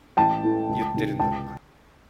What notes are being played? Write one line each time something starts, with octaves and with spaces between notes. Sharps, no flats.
A1 G5 A5
A2 E3 A3
C#2
C3 D#3
C#2 G5 A5